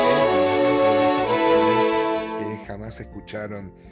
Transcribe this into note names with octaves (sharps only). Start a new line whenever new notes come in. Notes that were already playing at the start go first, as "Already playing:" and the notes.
Already playing: B3 E4 G#4 C#5
D4 F#4 A4
C#5
A3 E4 A4 B4